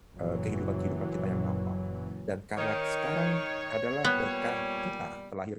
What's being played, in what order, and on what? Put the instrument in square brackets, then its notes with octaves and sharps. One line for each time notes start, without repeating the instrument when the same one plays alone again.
[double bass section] F#1 F#2 A#2 E3 F#3
[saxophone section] D#3 [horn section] C#5
[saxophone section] A#2 G3 [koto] B3